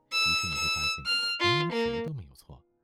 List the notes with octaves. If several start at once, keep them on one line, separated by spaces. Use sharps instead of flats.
E6
E6
F6
F4
A#3